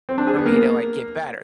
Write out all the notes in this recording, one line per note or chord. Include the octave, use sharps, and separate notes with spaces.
C4
D4
G#4
B3
A#3